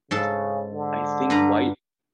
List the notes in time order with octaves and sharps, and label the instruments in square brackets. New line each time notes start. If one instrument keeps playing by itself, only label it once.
[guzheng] G#2 A4 A5 [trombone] C#3
[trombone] D3
[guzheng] G2 B4 A#5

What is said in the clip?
I think white,